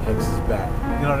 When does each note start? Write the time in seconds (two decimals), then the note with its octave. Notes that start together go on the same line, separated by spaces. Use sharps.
0.07 A3
0.17 F2 E3 A#3
0.83 C#4
0.90 A#3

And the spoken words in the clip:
Hicks's bat. You know what